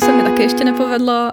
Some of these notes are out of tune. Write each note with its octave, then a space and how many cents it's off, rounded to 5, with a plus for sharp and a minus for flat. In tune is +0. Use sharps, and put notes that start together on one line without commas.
B3 +0 F4 +25 G#4 -10